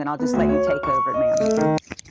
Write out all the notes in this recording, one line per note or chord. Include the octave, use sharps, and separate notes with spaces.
B3
D2
C#5
F6
C#6
D#5
A3
D#3